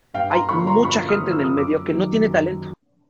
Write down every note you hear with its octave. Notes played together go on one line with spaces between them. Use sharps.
G2 F5 G5
A#5 C6
D3 F3 A#3 B5 C#6
A#5 C6
G2 B5 C#6
D#6 F6
D3 F3 A#3
E6
D#6
F#2 D6 E6
D#3 F#3
F#2